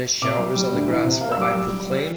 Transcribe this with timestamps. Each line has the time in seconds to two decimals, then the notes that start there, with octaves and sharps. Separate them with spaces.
0.22 C3 D6
0.38 G3
0.55 G3
0.71 D2
0.88 E3
1.04 C3
1.21 A#3
1.32 E6
1.38 G3 D6
1.52 G3 E6
1.71 G3
1.87 G3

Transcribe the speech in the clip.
as showers on the grass, for I proclaim